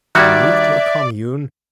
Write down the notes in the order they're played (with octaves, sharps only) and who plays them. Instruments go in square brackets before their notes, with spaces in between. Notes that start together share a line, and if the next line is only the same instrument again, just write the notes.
[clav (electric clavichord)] D#3 G3 F#4 [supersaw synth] D5 [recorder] E5 [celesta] F#6 G#6